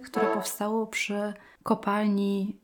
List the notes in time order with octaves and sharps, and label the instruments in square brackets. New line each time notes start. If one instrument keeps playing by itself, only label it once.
[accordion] B3 E4 A4 C#5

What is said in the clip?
które powstało przy kopalni